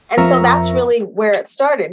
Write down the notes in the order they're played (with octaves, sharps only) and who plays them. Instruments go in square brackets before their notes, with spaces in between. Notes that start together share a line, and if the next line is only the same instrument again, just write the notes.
[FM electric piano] F2 F3 A#4 E5 A#5 C#6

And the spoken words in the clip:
And so that's really where it started.